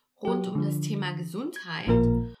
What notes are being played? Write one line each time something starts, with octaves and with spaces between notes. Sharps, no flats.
F#3 G4
D3 F3
G#6
A1 A#2 F3 A#3 A#4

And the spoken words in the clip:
rund um das Thema Gesundheit?